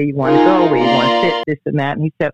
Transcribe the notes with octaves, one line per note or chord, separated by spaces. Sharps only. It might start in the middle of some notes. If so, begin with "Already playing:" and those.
D#4 F4 G#4 A#4
A#3 F4 D5 A#5 C6